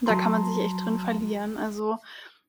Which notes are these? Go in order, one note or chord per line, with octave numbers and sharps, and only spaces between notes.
F#3 F#4 A5 A#5 C6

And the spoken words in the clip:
Und da kann man sich echt drin verlieren. Also